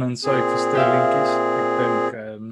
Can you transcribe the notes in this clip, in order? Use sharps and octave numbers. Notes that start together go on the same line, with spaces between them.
A#2 C4 G#4
G4 E5 F5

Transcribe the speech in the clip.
dan sou ek vir Sterling kies. Ek dink ehm